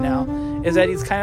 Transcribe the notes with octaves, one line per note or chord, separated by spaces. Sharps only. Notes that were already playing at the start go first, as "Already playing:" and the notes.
Already playing: C4
D4
E4
A4
G4